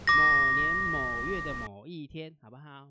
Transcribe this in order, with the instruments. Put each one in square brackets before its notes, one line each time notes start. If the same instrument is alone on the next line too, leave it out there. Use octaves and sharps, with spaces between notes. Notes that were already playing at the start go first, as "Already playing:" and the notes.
[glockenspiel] D6 A#6